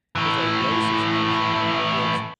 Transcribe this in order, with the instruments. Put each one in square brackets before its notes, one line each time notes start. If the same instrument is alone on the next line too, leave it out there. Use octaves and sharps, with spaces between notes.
[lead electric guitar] A2 E3